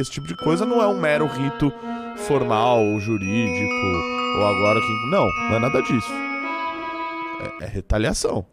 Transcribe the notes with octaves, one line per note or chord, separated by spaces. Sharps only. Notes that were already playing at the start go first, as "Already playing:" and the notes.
Already playing: E6
B3 E6
A#3
A#3
G#3
D#7
E7
D#7
B3 D#7
C#7
D#6
C#6
D#6
C#7
E7
E7
A#3 D#7
A#3
C#4 C#7
E4
E4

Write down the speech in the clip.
esse tipo de coisa não é um mero rito formal, ou jurídico, ou agora quem. Não, não é nada disso. É, é retaliação.